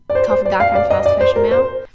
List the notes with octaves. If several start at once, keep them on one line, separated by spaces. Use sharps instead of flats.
D5
C5
C5
D5
F5
D5
D#5
D5
C5
A#4
C5